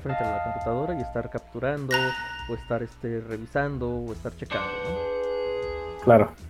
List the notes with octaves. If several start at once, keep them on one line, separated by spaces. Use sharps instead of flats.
D#5 F5 A5
A#5 F#6 A#6
D4 B4 C5 D5 F#5
G#4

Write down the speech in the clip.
frente a la computadora y estar capturando, o estar este, revisando, o estar checando, ¿no? Claro.